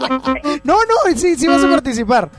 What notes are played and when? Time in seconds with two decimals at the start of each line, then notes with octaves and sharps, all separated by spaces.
0.10 C4
0.27 C4
0.44 D4
1.47 C#4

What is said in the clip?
bye. No, no, sí, sí vas a participar.